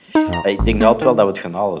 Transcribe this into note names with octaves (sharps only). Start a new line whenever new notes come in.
D#4
A#5
A1
A3
D#3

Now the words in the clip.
Ja. Eh, Ik denk altijd wel dat we het gaan halen.